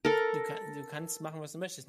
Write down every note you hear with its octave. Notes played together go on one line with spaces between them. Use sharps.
A4 A#4